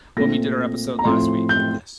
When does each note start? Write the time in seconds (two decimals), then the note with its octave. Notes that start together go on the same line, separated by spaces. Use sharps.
0.16 A#2 A3 C4 A#6
0.99 A#5
1.05 A2 F3 A3 C4 C6
1.49 G6